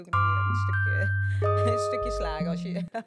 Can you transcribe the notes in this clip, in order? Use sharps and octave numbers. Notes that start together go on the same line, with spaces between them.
G2 C6 D6 F6
G6
G#4 D#5 D#6
G#1
F3